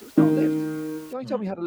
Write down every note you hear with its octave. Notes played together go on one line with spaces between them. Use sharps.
D#3